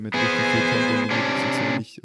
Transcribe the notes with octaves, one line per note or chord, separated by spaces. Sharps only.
B3 G#4 C5 G#5
C3 C#4 D4